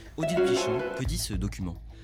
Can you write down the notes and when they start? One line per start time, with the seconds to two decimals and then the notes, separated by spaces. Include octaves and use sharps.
0.23 E5
0.36 C#4 F#4 F5
0.56 A4 C5 G#5 A5
0.79 B4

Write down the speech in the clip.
Odile Plichon, que dit ce document?